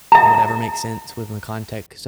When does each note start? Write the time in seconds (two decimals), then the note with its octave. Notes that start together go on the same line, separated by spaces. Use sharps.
0.12 E5 A#5